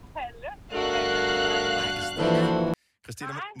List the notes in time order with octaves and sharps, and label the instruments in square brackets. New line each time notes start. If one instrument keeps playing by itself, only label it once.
[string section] G1 F5 F#6 [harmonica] A3 A#4 [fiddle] D4 F#4
[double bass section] E3 F3 A#3 [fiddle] D4 F#4 [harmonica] A4 C5